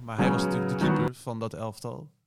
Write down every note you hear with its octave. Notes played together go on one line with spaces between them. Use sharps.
C#3 F#3 B3 G#4
D#3 F#3 B3 F#4